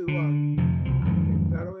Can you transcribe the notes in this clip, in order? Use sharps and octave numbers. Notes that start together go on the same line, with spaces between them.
D3
F2 C3 F3
C2 F3
F2 G#2 D#3 F#3